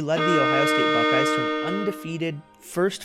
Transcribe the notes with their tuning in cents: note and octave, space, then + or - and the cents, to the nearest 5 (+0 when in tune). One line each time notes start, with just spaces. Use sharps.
D#4 -25 A#4 -10